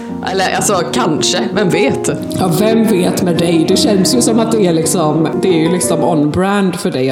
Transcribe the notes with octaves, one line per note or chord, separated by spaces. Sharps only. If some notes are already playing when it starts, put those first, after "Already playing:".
Already playing: A#3
F2
A#3
F#3
D3
A#3 F#4
B2
F4
A#3
F4
A#3
B3 F#4
B3 G#4
B3 G#4
A#2 F4
F2 D#4
F2
D#4
D#3
F#4
F#3
B2 G#4
A#3 A#4
B2 D4
B2
D#3 F4
F#4
G#3 F4
F#2 D#4
G#3
D3 D#4
F4
D3
D#4
F3
F3
B3
D3
F#3
B3
A#3 F4
F#4
B2 G#4
A#3 B4
B2 D5
B3 D5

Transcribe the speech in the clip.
Eller alltså kanske, vem vet? Ja, vem vet med dig? Det känns ju som att det är liksom, det är ju liksom on-brand för dig